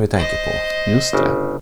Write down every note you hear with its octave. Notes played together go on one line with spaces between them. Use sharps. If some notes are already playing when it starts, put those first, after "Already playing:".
C5 D#5
G1 C#3